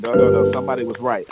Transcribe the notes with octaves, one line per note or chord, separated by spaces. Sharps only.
G1 G2 G3 A#3 B4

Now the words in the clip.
No, no, no. Somebody was right.